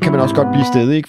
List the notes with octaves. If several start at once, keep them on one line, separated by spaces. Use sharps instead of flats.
F#3 E4
G#2 C3
B3
B5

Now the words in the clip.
kan man også godt blive stedig, ikke?